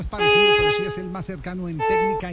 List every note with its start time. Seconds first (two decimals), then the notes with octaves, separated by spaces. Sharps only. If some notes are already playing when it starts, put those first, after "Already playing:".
0.19 G#4
1.79 A4